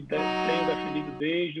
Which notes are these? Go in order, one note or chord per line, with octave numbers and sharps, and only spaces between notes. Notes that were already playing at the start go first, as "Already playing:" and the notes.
F#3 D#4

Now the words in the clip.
de, tenho defendido desde